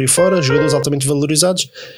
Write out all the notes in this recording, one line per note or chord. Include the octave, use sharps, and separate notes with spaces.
C5
A#4
C5